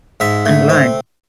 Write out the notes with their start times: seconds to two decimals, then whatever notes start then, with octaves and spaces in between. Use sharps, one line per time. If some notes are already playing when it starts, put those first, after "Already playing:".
0.20 G#2 E5
0.45 A3
0.69 C4